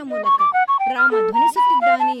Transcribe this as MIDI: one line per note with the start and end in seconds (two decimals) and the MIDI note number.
0.10 0.24 75
0.25 0.36 85
0.39 0.52 86
0.53 0.64 78
0.68 0.77 85
0.79 0.92 79
0.98 1.09 89
1.11 1.32 69
1.34 1.49 82
1.56 1.81 83
1.81 1.95 77
2.00 2.11 81